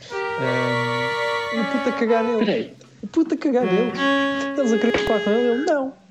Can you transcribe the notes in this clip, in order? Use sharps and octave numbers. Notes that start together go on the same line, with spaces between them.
G4 A#4
D5 C#6 B6
C#4
A4 B4
F#3
C#4
G#4